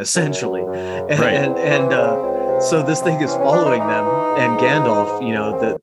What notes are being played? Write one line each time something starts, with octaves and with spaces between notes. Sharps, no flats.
F#2
F#2
F#2
C#3
E2 C4
E2
E3
C#3
C#2
C3
F3
C3
E3 C#4
C#4
E3 D4
D#4
E3 D#4
E3
G#2
E3
G#2
G#2
D#2 C#4
C4
D#3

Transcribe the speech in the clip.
essentially and Right. and, and uh so this thing is following them and gandalf you know the